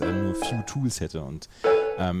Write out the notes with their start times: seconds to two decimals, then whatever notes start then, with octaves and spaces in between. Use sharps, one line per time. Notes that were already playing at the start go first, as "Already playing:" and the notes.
0.02 E4 C5
0.42 G#5
1.64 A4 B4 C#5 G#5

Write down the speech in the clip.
er nur few Tools hätte. Und ähm,